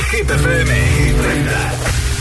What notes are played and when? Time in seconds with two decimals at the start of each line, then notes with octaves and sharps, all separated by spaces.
0.24 B2 D3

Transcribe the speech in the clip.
Hit FM. Hit 30.